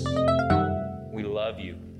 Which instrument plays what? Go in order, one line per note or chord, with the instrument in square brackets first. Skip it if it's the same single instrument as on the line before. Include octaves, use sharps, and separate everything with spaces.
[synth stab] D5
D#5
E5
F5
F#2 D#3 G3 E5 F#5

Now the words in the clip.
We love you.